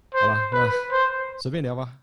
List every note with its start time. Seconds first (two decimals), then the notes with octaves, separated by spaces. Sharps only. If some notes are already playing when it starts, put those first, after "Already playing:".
0.15 C5
0.53 B4
0.92 C5